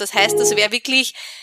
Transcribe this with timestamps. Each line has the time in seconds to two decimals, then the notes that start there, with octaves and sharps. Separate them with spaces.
0.14 G#2 D#3 F4 G#4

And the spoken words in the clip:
Das heißt, das wäre wirklich